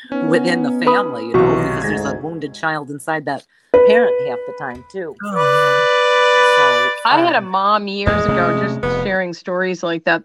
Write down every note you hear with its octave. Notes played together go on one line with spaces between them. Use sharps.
B3 C#4 D#4
B4 B5 D#6
B1 C3 E3 F#4 C#6
D2 G#2 G#3 G#6
B4
B4 D5
E2 A#2 E3 G#3
C3 A3 C#4
F1 B3